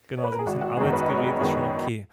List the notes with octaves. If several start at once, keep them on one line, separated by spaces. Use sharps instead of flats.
C#5
B4
A#4
G#4
G#1 F#4
F#4
F#2 D#3 G#3 B3 G#4
B4
D#5
G#1 C#5
F#2 D#3 G#3 B3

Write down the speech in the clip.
Genau, so ein bisschen Arbeitsgerät ist schon okay.